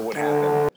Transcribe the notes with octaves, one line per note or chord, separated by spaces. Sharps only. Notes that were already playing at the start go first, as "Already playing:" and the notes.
D3